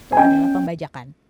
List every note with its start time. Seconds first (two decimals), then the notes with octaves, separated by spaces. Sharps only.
0.12 G#5
0.17 C#4 G5